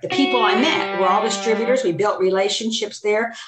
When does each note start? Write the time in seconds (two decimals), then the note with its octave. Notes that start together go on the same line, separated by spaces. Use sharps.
0.12 F#4
0.58 G3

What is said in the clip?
The people I met were all distributors. We built relationships there.